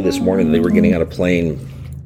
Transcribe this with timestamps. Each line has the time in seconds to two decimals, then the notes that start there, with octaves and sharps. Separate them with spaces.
0.04 C#4
0.20 A#3
0.70 G#3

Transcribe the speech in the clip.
this morning that they were getting on a plane,